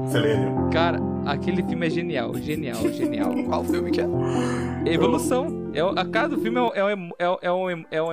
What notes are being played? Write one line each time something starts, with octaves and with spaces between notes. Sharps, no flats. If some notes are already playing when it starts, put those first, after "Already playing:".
Already playing: C3
D4
C3
F2
F2
G3
F2
G3
B3
F4
D4
B3
F3
D4
D4
B3
F2
F3
F3
C3
B3
F2
F3
B3
F3
A3
F3
F3
E4
F3